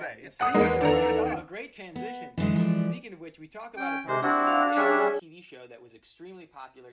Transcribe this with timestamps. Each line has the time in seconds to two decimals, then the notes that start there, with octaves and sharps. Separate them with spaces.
0.41 F#5 D#6
0.54 E2 G#3 A#3 B3 C#4 D#4
0.81 D#2 D4 A4 A#5
1.96 B3
2.38 F#2 D3 E3 G#3
2.56 F3 D5
3.77 C#4 G5
4.08 C3 G#3 C5
4.23 C4 D4 E4 F#4 G4
4.47 F5
4.77 G3 C#4 G#4 C#5 E5 G#5